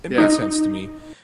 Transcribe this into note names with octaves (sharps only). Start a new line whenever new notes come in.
D#4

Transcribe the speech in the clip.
It Yeah. made sense to me.